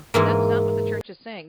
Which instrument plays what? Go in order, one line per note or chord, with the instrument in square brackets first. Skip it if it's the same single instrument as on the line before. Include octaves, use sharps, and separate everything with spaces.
[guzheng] G#2 E3 A#3